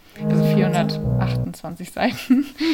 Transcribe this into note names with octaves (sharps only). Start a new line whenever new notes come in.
D#3 G#3
B1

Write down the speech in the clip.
also Bisschen kürzer. 428 Seiten.